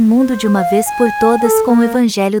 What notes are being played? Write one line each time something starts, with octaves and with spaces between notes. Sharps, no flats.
C5
F5
G#5
A4
A#3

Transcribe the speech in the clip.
mundo de uma vez por todas com o Evangelho